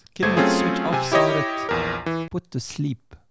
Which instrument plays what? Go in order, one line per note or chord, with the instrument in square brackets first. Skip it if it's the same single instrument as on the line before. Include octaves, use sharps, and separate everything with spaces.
[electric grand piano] G1 A3 C5 G#6
F#3 A3 C4 C#4 F4 G#4
C3 C4 G#5
E4 G4 C#5 D#5
A#1 E2 A#4
E3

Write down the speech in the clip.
كلمة switch off صارت put to sleep.